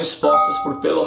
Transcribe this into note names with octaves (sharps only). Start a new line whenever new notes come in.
E6
D#6
G5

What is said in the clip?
expostas por pelo